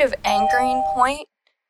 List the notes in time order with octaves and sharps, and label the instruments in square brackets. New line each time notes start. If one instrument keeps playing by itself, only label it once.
[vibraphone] D#5 G5